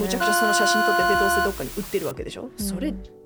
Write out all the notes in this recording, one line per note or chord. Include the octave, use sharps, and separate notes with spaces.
F4 F#6